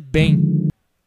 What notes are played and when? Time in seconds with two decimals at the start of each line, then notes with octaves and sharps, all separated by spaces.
0.18 D#3
0.21 G#3
0.23 D3
0.26 F3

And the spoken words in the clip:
bem